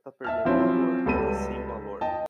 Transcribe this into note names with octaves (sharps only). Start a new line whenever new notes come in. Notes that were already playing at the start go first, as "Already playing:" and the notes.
E5 A5 F6
F3 F#3 C4 C#4 E4
C#2 G3 A4 B4 B5 D#7
D#5 G5 A5